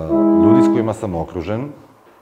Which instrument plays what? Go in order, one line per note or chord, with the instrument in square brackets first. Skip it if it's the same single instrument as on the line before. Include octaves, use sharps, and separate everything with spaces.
[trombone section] G#3 E4